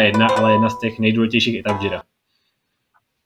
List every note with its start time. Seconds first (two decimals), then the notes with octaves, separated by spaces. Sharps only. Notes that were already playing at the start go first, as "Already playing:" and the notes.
Already playing: B2 B3
0.14 B4 D5
0.29 C5
0.36 B4 D5
1.68 B2 A3 G#4 B4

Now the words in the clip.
jedna, ale jedna z těch nejdůležitějších etap Gira.